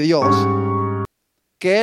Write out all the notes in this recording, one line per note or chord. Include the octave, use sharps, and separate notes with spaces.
G#2 G3 C#4 C#6